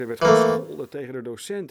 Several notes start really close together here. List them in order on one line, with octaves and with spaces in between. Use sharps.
E3 A#3 A3